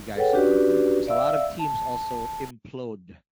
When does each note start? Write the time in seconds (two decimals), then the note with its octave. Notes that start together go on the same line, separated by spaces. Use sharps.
0.15 G#4 A4 B4 C#5 F#5 G5
0.33 C#4 D4 F#4 G4 B4 D5
1.07 D5 E5 F5 E6
1.59 A5